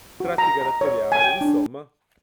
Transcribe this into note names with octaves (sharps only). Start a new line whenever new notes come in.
F#4
A#5
A#5
C#5
G#5
G5
D4